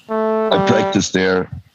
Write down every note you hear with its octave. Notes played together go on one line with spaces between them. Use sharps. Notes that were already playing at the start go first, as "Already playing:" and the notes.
A3
G3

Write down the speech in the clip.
I practice there,